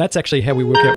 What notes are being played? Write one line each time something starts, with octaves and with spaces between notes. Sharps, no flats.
G#4
E2 A#5 G6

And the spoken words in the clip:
that's actually how we work out